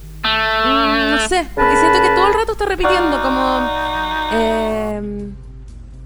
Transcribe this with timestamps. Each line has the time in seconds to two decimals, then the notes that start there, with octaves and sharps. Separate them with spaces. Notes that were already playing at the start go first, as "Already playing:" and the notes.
0.24 A3
1.57 C#3 A#4 B4 A5 B5
2.84 D#4 F#4 D5 F5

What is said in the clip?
mm, no sé, porque siento que todo el rato está repitiendo como, eh,